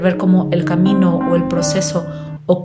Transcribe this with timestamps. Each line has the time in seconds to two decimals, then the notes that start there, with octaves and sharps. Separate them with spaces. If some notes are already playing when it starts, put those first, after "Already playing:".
Already playing: G#4
0.14 D#4
0.38 D3
0.62 D#4
0.85 G#3 C4
1.09 D#4
1.21 C4
1.33 D2
1.56 D#3 D4